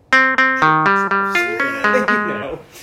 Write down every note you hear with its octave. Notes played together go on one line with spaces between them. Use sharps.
C4
C4
D#3
G3
G3
F4
C#4
G#3
G#3